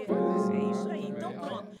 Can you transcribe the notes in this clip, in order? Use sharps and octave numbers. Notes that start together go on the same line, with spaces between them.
F#3 G3 A3 C4 F4 G#4